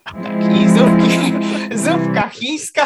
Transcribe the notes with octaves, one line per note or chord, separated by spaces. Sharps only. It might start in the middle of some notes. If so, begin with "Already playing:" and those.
F3 G#3 C4 E4
C3 E3 G3